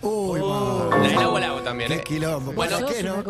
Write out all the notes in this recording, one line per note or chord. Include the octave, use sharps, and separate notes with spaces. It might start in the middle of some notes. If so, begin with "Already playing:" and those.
D3 G#3 C5 F5 C#6 A6
B3 F4 C5 F#5 C#6